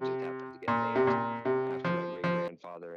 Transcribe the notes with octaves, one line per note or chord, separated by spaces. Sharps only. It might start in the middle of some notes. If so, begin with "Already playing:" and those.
Already playing: C3
A#2
C3
A#2
C3
F3
F3